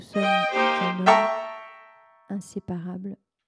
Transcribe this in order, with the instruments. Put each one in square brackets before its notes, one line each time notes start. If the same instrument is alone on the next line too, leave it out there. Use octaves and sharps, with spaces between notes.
[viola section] D#5 G5
A#3 D#4 G4 C5 G5
[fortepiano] E5 G5 A5 A#5 C#6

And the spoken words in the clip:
sommes un homme, inséparables,